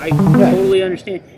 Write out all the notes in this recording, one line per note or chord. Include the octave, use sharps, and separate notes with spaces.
D3
G3
D#3
B3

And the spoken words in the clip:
No, I Yeah. totally understand.